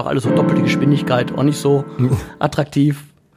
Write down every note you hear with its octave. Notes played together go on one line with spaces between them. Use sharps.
D3 E3 F#3 A3 C4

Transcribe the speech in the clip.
auch alles auf doppelte Geschwindigkeit auch nicht so attraktiv.